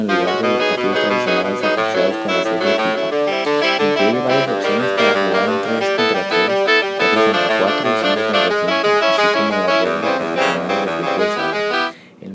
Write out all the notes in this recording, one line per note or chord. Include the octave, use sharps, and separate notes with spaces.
F3
G#3 C#4 F#4
B2
F#3 B3 D#4 G#4
B2
F#3 B3 D#4 G#4
B2
F#3 B3 D#4 G#4
B2
F#3 B3 D#4 G#4
A2
F#3 A3 C#4 E4
A2
F#3 A3 C#4 E4
A2
F#3 A3 C#4 E4
A2
F#3 A3 C#4 E4
D3
G3 C4 E4
D3
G3 C4 E4
D3
G3 C4 E4
D3
G3 C4 E4
G2
D#3 G3 A#3
G2
D#3 G3 A#3
G2
D#3 G3 A#3
G2
D#3 G3 A#3
G3
B3 E4 A4
G3
B3 E4 A4
G3
B3 E4 A4
G3
B3 E4 A4
A2
F3 A3 D4
A2
F3 A3 D4
A2
F3 A3 D4
A2
F3 A3 D4
G#3
C#4 E4
G#3
C#4 E4
G#3
C#4 E4
G#3
C#4 E4
E2
C#3 E3 G3 C4
E2
C#3 E3 G3 C4
E2
C#3 E3 G3 C4
E2
C#3 E3 G3 C4
G#3
B3 E4 G4
G#3
B3 E4 G4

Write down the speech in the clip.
en lugar de los partidos tradicionales asociados con la serie FIFA. Incluye varias opciones para jugar en 3 contra 3, 4 contra 4 y 5 contra 5, así como las reglas profesionales de fútbol sala. El